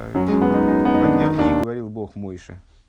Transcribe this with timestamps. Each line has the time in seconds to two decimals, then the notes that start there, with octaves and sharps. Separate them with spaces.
0.14 F#2 F#3
0.28 G#3
0.32 F#2
0.41 B3
0.50 F#2 D#4
0.68 F#2 D#4
0.85 F#2 B3
0.94 D#4
1.03 D#3 D4
1.21 D#3 D#4
1.38 D#2 D4